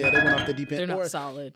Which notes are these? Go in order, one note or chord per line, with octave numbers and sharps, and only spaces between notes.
D#7
G#6
G#6
G7